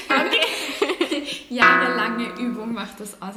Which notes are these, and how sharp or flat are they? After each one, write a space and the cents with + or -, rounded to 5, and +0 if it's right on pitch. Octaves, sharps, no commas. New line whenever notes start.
C4 +0 G#4 +0
F#3 -45 B3 +0 E4 +0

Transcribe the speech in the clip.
Okay. Jahrelange Übung macht das aus.